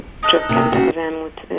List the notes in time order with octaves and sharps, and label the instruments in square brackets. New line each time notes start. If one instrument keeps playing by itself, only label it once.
[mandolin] D#4 A4 F#6
[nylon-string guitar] C3 A#3
C#3 G3 F#4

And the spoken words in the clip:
csökkentek az elmúlt